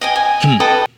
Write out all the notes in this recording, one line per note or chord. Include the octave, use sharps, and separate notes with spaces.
D#5 G5 G#5
G#5
A4 B4 D#5 G5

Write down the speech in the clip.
Hm.